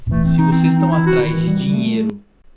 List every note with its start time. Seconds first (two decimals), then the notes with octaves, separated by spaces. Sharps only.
0.11 E3 A3
0.24 C4
0.38 D#4
0.52 C4
0.64 C4
0.79 D#4
0.92 E4
1.07 F#4
1.19 D#3
1.33 E3
1.47 G3
1.61 G3
1.74 A3